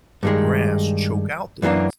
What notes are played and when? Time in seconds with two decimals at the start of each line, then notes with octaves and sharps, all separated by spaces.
0.23 G2 D#3 G#3
1.62 F#2 E3 G#3 A#3 D4